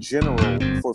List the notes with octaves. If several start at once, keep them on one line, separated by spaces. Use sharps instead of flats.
F1
D#2 A#2 A#3
G1 F#2 C4